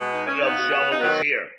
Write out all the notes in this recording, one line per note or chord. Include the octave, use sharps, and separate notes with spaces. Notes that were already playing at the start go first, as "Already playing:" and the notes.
Already playing: B2 G#3 B3
D#4
C#4
C#3 B3 D#4
F#4
G#4
B4
D#4
D#3 F#3 B3 B4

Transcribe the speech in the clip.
I don't know if Joel is here.